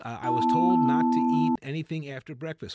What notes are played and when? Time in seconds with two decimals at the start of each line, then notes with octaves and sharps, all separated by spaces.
0.23 E4 A5
0.39 B3
0.55 B3
0.70 E4
0.86 E4
1.01 B3
1.18 B3
1.33 E4